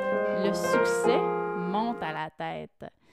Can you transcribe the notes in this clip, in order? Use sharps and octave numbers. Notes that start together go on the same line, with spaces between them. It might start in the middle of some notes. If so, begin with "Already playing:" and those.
Already playing: G3 C5
G#3
F3
C5
A#3 A#4
F3 G#4